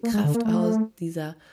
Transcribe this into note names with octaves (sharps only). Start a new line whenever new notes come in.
A#3
G#3
D3
A#3
A3